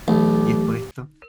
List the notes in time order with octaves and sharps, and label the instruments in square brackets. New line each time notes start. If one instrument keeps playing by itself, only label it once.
[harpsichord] B1 [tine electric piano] E3 A3 [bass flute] G4